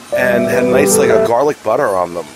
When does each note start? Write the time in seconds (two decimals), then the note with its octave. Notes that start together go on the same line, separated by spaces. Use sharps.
0.12 A2 E3 G3 B3 D5
0.32 E5
0.52 B4
0.72 G4
0.91 A4
1.10 E5